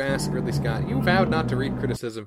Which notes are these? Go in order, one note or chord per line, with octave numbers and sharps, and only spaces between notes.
A#1 A#2 D3 G3
E1 D2 C#3 F#3
E1 D2 C#3 F#3 G#3
A3
A#3
B1 B2 G3 B3
B1 B2 G3 B3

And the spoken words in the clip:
asked Ridley Scott, You vowed not to read criticism